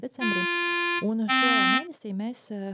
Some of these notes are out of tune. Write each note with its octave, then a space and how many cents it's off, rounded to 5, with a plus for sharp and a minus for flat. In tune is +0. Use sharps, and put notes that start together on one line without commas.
F4 -10
C4 -5